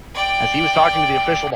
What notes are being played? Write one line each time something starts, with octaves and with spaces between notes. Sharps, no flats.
D5 G5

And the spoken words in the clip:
as he was talking to the official the